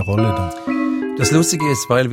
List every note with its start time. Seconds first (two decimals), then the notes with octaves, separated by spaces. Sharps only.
0.01 E7
0.18 E4 C#5 F5 B5 D#6
0.67 C4 D#4 B6 D#7
1.02 G4
1.21 E4 G#4 G6 C7 E7
1.60 B5 C#6 C7